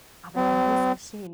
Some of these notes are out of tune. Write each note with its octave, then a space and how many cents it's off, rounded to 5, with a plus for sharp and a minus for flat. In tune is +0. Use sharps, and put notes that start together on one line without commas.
F#3 +45 C4 -40